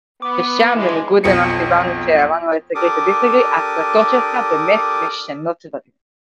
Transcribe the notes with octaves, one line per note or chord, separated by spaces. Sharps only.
B3 D6
E3 F3 G#3
B1 F2 C#7
D4 G4 A4 A#4 D6 D#6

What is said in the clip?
ושם, בניגוד למה שדיברנו, שאמרנו על סגרי ודיסגרי, ההחלטות שלך באמת משנות דברים.